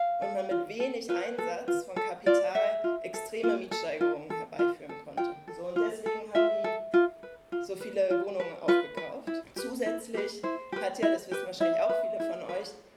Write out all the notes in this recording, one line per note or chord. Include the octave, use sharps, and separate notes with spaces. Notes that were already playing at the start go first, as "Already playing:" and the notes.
Already playing: F5
A4
F4
A4
F4 B4
A4
F4
A4
F4 D5
A4 E5
F4
A4
F4
A4
F4
A4
F4
A4
F4 G5
A4
F4
A4
F4 E5
A4
F4
B4
F4
B4
F4
B4
F4 B4
B4
E4
G4 B4
E4
G4 B4
E4 C5
G4 B4
E4
G4 B4
E4 E5
B4
E4
B4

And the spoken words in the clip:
und man mit wenig Einsatz von Kapital extreme Mietsteigerungen herbeiführen konnte. So, und deswegen haben die so viele Wohnungen aufgekauft. Zusätzlich hat ja, das wissen wahrscheinlich auch viele von euch,